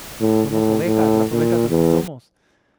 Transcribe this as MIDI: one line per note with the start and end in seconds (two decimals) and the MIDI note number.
0.20 0.42 45
0.51 0.78 45
0.85 1.25 45
1.33 1.65 46
1.69 1.98 40